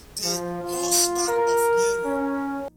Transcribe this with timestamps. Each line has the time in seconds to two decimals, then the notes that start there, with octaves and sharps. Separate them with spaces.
0.24 F3
0.63 F4
1.28 A#4
2.04 C#4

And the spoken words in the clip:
the husband of Mary.